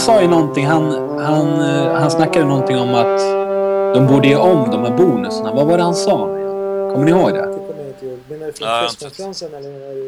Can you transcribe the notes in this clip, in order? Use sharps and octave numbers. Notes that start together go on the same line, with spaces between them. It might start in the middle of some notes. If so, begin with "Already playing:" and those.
Already playing: C3
C3
D3
E3
F#3
G3
G3
G3
A3
B3
A3
G3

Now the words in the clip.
sa ju någonting. Han, han, eh, han snackade någonting om att de borde ge om de här bonusarna. Vad var det han sa nu igen? Kommer ni ihåg det? Det kommer jag inte ihåg. Menar du från Ja, presskonferensen eller?